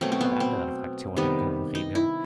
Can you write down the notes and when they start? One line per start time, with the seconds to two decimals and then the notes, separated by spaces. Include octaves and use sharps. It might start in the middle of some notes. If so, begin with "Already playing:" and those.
0.01 B2 F#3 A3 C4
0.12 C4
0.21 B3
0.40 C4
1.16 C3 D#3 G3 B3
1.75 D#4
1.95 E4